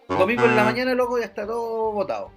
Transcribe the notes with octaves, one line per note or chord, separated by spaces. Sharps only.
F#2
G2
B2